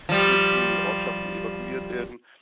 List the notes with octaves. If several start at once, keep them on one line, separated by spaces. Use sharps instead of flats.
F3 G3